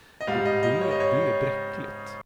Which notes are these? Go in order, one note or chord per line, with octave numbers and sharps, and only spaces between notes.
D#5
G#2 G3 F5
D#5
D#5
C#5
D#5
C#5